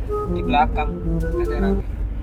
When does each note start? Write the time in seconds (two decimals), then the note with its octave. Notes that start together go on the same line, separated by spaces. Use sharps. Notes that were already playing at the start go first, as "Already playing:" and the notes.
0.09 G#4
0.27 F3
0.45 B3
0.58 A#3
0.73 A4
0.88 F3
1.03 E3
1.21 B4
1.32 F4
1.45 A4
1.58 G3